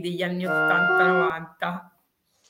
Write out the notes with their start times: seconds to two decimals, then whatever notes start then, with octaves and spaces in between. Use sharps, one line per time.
0.47 D#3 F5
0.89 F#4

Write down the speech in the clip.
degli anni 80-90?